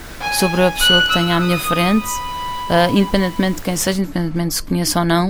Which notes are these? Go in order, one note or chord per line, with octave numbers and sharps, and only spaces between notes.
G#5
F#6
E6
D#6
B5